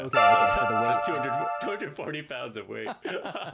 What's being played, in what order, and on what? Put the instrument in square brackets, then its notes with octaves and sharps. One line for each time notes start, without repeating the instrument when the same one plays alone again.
[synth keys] D5 F5 A5 E6